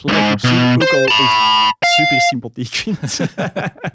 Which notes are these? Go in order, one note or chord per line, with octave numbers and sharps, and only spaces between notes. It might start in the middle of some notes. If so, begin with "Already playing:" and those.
C2 G#2
B2
C5
A5 B5
F5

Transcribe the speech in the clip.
Wat ik op zich ook al echt super sympathiek vind.